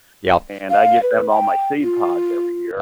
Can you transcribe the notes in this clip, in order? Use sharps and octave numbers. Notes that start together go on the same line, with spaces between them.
F5
B4
G5
F4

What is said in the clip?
Yeah. And I give them all my seed pods every year.